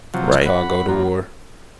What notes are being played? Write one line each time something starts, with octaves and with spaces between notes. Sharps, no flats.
C3 F3 F#3
F#5 B5
F2 A#3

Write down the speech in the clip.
It's right? called Go to War.